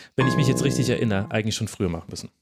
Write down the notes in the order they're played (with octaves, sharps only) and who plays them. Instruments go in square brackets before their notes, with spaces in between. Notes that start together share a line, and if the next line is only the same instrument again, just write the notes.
[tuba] B1 [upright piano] E3 C6 G#6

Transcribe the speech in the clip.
wenn ich mich jetzt richtig erinnere, eigentlich schon früher machen müssen.